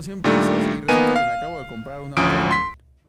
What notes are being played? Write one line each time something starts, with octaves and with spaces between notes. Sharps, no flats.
A#2 D#3 G3 A3 D4
D#3 A#3 B3 D#5 G#5 D#7
F5
A1 D2 F3 C#4 D#6 D7
C6 B6